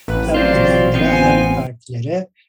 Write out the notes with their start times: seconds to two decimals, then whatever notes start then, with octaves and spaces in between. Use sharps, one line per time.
0.08 A1 B4
0.34 F#3 C4 F4 D5
0.94 B3 C4 F4
1.12 G#5